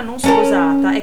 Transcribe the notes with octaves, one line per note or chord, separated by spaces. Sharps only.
C#4 A4 A#4